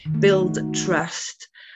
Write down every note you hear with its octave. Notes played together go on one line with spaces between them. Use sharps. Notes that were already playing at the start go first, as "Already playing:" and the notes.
D#3
A3
F#4
D#4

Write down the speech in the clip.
build trust